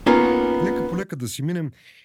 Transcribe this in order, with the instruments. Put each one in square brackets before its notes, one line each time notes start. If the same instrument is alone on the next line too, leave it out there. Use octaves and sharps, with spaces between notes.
[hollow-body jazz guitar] A#3 B3 C#4 D#4 F4 A#4